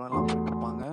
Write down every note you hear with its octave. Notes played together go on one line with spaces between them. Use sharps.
E2 D3 F#3 A3 C6